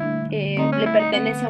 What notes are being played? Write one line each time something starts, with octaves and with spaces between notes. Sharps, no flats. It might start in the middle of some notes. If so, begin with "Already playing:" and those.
Already playing: E4
D#4
C#4
E4
D#4
B3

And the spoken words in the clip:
le pertenece a